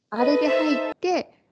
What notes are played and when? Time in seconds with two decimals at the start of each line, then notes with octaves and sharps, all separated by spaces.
0.17 D#4 A4 B4 D#5
0.45 C5 E5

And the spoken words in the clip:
あれで入って、